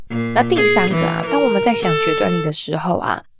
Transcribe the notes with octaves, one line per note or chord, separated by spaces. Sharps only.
A#2
G#4
E3
A#4
A4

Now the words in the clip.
那第三个啊，当我们在想决断力的时候啊，